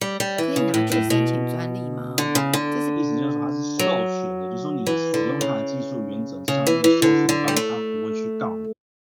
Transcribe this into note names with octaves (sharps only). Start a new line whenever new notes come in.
G3
G3
E3
C#3
A2
A2
B2
D3
C#3
D3
F#3
E3
D3
C#3
C#3
E3
E3
D3
D3
G3
A3